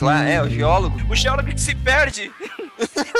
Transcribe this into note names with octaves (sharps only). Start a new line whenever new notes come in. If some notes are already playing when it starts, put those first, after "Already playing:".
D3
B1
A#2
G#1
G1
G#1
C2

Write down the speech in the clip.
lá, é, o geólogo. O geólogo que se perde.